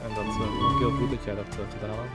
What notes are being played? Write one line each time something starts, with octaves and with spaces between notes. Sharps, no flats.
A5
A2
G#2 C#6
F#2
G#2 B5
B2
C#3 C#6
B5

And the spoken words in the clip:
En dat vond ik heel goed dat jij dat uh, gedaan hebt.